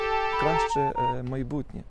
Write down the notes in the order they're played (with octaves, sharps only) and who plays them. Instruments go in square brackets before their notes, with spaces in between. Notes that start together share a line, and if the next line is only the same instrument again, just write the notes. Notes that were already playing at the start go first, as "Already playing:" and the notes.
Already playing: [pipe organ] G4 A4
[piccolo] A5
B5
A#5
A#5
A5
A#5